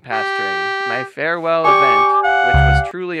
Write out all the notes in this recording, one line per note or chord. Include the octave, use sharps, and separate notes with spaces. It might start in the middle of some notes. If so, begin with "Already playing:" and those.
G4
G4 D5 G#5 C#6 D6
F5 F#5
C#2